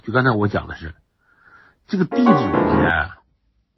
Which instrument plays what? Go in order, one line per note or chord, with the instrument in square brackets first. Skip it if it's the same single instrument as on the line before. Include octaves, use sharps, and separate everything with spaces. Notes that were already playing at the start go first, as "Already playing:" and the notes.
[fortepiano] A#3 C#4 F4
D4 G4 C#5 F#5 C6 C#6
D3 E3 F3 G#3 A#3 B4
C2 F2 G#2 D3 F3